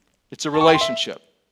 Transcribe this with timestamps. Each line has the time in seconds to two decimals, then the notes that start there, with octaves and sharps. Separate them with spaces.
0.54 A5
0.61 C#6
0.68 G5
0.74 C6
0.81 E5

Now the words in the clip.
it's a relationship.